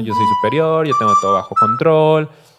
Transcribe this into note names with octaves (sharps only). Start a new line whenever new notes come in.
B5
D6
D6
E6